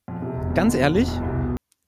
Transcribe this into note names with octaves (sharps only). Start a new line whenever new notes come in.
F2
C3
E1
E2
D3
F3
E1
E2
C2
B2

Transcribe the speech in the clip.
ganz ehrlich,